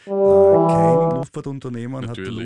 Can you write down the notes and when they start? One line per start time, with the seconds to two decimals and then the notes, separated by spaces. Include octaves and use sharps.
0.09 G3
0.51 E3